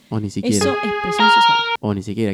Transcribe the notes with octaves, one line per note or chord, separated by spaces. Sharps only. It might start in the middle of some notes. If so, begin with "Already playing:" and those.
G#4
A#4 F6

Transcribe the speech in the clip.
O ni siquiera. Eso es presión social. O ni siquiera.